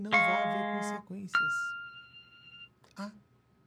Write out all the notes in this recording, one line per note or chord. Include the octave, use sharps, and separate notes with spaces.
G#3 F5 C#6
F6